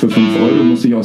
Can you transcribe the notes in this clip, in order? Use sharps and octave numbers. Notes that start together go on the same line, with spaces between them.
E4 C#5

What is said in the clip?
für 5 Euro muss sich auch